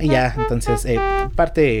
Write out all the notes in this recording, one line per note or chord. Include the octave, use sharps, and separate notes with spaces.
D#4
A4
G#4
G4